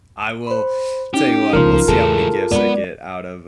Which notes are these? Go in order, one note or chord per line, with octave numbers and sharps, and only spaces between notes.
C5 B5
C#4 D#4 G4
E1 C#2 F3 F4 A#4
E2 C#3 E3 A3 G#4 A4 A5
G#3 B3 D#4 B4 D5